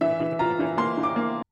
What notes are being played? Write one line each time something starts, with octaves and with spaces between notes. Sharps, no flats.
E3 E5
E3
F4 A#5
E3
A#3 C6
E3
D6
A#3